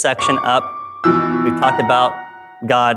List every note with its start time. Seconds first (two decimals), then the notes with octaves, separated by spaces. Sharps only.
0.19 C#6 D6
1.04 B2 E3 E6
1.62 F#5 A#5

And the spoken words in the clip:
section up, we've talked about God